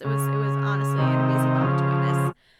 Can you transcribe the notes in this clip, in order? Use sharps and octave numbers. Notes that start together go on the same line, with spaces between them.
C#3
C3 D#3
C#3 F3